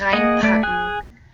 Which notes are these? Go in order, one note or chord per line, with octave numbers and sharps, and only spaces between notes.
A#3 G#4 D#5 F#5
A3 D5
G#4 G#5 F#6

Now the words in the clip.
reinpacken.